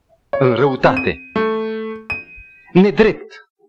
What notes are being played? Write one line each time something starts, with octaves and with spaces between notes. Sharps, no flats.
C#5
C4
D#7
A3
D#7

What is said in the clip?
în răutate, nedrept,